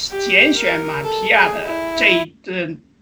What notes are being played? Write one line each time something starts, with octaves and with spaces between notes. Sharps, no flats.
G4
A#4
A4
G#4
E4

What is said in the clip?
拣选马提亚的这一段